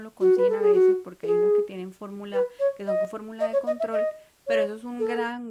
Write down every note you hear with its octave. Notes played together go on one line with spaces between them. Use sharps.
F#4
B4
A4
G#4
F#4
A4
G#4
B4
C#5
D#5
D#5
C#5
D#5
E5
D#5
C#5
A4